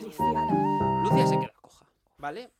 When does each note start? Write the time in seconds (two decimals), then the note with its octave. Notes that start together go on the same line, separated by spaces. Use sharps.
0.19 D#2 A#5
0.35 A#5
0.49 D3 G3 G#5
0.65 A#5
0.80 C2
1.10 C3 D#3 G3